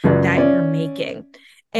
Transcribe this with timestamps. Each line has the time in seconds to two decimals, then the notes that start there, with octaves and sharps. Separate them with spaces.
0.04 C#2 F#2 D5
0.36 C#4 D5 E5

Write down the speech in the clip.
that you're making. Mm-hmm.